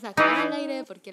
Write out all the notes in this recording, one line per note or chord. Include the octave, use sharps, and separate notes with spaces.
E3 D#4